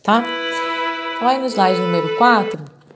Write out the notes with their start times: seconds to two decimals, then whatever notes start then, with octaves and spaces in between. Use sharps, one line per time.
0.12 E4 B4
1.53 A4 B4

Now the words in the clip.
tá? Então, aí no slide número 4,